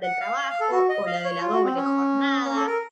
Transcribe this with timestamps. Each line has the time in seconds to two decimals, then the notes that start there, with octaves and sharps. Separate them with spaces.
0.03 F#5
0.20 F5
0.38 F5
0.50 F5
0.60 A4
0.72 F#4
0.89 D#5
1.07 F5
1.24 C#5
1.41 F4
1.52 F#4
1.64 C4
1.76 C#4
2.44 C#4
2.56 A4
2.67 A#4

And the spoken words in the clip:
del trabajo o la de la doble jornada,